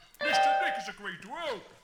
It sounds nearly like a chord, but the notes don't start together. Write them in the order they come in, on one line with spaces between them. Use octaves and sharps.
D5 C5 D#5 G5